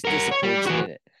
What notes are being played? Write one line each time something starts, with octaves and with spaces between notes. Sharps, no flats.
A#4 F#5
C#5
G3
E3 F#4